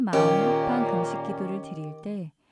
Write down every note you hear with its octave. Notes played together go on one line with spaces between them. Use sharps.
A#2 D#3 A#3 C#4 G4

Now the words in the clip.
마음에 합한 금식 기도를 드릴 때